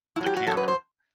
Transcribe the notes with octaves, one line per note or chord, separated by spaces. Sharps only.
A2 F#3 E4
G4
F#4
F#2 F#3 A4
B4
C5